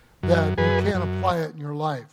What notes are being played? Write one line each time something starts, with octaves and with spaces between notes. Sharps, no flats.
F#2
F#2 G#4 B4
F#2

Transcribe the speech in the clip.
that you can't apply it in your life.